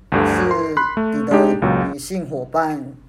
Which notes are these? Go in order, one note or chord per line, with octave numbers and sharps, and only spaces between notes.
D2 G2 D3
A#4 C6
B5 C6 F#6
A3
G#3 D4 D#4 G4
C#2 A#2 F#3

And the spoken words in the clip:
就是你的女性伙伴